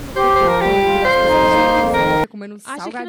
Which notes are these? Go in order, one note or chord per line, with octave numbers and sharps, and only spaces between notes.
G4 C5
F3 C5
A#4
G3 G4
F4
F2 C5
D#4
A#3
F2
D#3 A#4